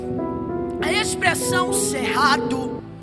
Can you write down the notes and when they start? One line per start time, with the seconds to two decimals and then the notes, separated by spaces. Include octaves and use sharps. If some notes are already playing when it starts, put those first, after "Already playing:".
Already playing: E2 F#4
0.10 C3
0.18 E4
0.33 E2
0.49 F4
0.56 E2
0.79 E2 F#4
1.03 E2
1.26 C3
1.41 B4
1.49 C3
1.68 G4
1.72 E1 G#4
1.96 E1
2.04 A4
2.19 E2
2.34 A#4
2.42 C#3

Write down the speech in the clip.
A expressão cerrado,